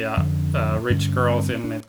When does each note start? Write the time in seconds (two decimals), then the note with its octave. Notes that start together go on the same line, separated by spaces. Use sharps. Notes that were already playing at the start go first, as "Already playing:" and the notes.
Already playing: C#4
0.17 F2 D3
0.90 G2 D3 C#4
1.27 C4
1.64 D4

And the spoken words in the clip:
ja uh, Rich Girlsin niitä